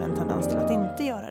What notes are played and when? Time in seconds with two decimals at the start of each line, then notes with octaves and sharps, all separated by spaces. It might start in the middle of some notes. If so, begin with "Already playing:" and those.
Already playing: F2 G4
0.09 D#3 A#3 G#4
0.29 F2 A#4
0.39 D5
0.49 D#3 A#3 D#5
0.59 D#5
0.70 F5